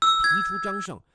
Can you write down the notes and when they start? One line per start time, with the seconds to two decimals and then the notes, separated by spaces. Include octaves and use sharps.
0.02 E6
0.24 G#6